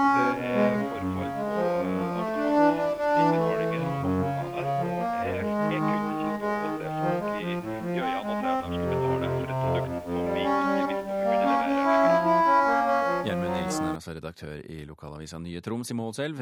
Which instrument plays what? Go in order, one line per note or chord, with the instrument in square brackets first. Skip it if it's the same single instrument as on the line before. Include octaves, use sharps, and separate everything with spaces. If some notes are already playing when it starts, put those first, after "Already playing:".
Already playing: [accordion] C#4
B2
B2
G#3
C#3
F#2
C#3
G#3
F3
F#2
F3
A3
D4
E3
D4
D4
E3
A3
E3
C#3
F#2
C#3
F3
C#3
F3
A#3
F#2
G#3
D#3
G#3
D#3
G#3
G#3
D#3
D#3
F3
G#3
F3
A2
F3
C4
G#3
C4
F2
C3
F2
C3
C3
F2
F2
F2
G3
C#4
G3
G3
G3
A#3
C#4
C#4
E4
F3
E4
C#4
A#3
C#4
F3
F3
F#3
D#3